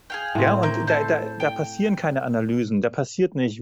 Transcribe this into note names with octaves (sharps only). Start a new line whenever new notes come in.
G#4 F5 G5
A2 C4
A#3 G6
E4 A4 C5
G5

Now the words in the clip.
Ja, und da, da, da passieren keine Analysen, da passiert nicht.